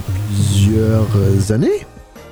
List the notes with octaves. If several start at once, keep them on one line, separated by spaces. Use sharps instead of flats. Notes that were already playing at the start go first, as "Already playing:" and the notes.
F#2
G#2
C3
G#2
F#2
F2
F#2
F#2
G#2
A#2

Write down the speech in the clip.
plusieurs années.